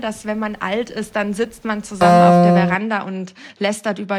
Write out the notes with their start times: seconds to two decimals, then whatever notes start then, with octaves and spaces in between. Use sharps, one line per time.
2.01 F3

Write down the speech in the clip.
dass wenn man alt ist, dann sitzt man zusammen auf der Veranda und lästert über